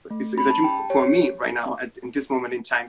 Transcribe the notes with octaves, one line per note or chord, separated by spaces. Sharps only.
A3
C#4 B5
A5
G4 G5
G4 C#5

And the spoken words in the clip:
is, is a dream for me right now at in this moment in time.